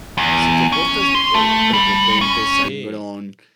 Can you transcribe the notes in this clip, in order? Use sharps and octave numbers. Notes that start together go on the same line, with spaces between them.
E2
C#4
C6
A3
G3
C#4